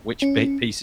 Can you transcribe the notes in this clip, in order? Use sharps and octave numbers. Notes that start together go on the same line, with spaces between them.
C#4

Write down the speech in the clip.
which piece